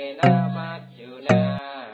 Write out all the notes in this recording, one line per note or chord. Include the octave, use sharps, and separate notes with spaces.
C3 F#3 F5
A#2 F#3 D#5